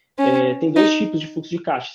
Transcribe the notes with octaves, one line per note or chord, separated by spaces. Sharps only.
C#4
D#4